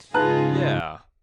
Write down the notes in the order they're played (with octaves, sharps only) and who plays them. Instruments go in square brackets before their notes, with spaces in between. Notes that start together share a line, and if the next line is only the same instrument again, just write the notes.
[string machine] G#2 C#3 [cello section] D#4 F4 G#4 [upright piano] B4 A5 F#6